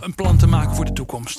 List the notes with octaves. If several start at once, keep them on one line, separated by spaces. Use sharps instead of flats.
F1 B1
F#1